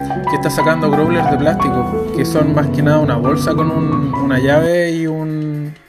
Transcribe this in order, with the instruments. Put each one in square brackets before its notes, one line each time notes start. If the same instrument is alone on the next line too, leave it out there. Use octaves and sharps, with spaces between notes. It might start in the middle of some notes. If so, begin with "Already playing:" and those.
Already playing: [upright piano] C#2 G5
G5
F#3
B5
C#2
B3 B5
G3
G5
B1
G5
E2 F#5
G3
C#6
E2
A3
E3
F#1
G1
D3
G1
C#2 D6
E3
C#6
C#2
E1 C#6
C#3 B5
E1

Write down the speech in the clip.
que está sacando growlers de plástico, que son más que nada una bolsa con un- una llave y, un,